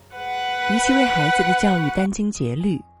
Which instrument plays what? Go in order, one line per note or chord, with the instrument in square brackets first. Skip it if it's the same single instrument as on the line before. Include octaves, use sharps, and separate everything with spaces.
[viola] B4 F#5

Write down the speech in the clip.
与其为孩子的教育殚精竭虑，